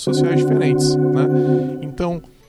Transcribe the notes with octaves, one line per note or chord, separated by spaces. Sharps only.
D3 C4 F#4